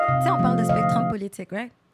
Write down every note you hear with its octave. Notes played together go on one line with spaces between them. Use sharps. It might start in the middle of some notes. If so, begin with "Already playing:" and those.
Already playing: D#5 F5
C3
F3 A3
D3 D#5 F5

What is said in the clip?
Tu sais, on parle de spectrum politique, right?